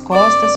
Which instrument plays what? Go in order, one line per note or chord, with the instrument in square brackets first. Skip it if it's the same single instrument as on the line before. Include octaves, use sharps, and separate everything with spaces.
[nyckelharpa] D5